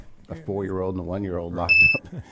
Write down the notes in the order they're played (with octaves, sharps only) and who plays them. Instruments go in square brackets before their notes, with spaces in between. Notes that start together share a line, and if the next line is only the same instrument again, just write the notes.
[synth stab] E7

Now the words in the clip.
a four-year-old and a one-year-old locked up